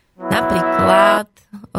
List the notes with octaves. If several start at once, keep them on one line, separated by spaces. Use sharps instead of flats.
F#3 B3 E4
E5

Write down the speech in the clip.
Napríklad e,